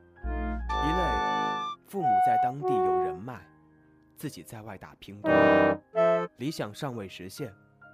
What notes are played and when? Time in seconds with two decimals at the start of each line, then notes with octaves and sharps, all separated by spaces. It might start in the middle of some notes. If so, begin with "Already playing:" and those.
0.23 A#1 A3 D#4 F4
0.70 G#1 F#5 A5 D6
2.03 F#5
2.63 F#4
5.25 F#2 E3 G3 D#4
5.96 F3 A4 E5